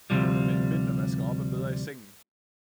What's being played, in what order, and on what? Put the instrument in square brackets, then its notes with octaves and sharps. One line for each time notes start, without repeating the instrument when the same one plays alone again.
[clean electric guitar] D2 G2 C3 F3 G3